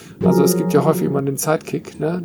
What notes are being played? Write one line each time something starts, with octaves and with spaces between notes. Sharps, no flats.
F3 F#3 G#4 A#4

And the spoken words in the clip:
Also es gibt ja häufig immer den Sidekick, ne?